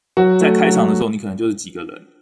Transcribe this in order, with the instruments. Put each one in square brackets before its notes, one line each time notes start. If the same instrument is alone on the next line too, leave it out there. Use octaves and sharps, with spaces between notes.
[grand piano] F#3 F#4
A3
F#3